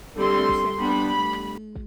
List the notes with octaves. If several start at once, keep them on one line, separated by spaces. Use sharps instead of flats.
D3 G3 C4 C6
G3 B3 D4 B5